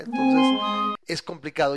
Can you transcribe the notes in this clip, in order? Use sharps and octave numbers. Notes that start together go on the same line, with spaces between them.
A#3
C4 G#5
C6
G#3
D#6